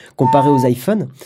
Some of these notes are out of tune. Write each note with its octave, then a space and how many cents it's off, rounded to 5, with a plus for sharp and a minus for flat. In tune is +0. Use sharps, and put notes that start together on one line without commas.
A5 +40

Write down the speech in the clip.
comparé aux iPhones,